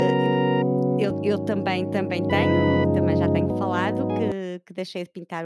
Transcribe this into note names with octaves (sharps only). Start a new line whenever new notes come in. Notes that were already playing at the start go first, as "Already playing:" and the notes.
Already playing: C#3 F#3 B3 A#4 A#5
G#2 D#3 F#3 C#4
F#2 C#3 F3 G#3 D#4 B4 B5
G#2 F#3 B3 D#4
G#4 G#5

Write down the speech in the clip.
Eh, eu, eu, também, também tenho, também já tenho falado que, que deixei de pintar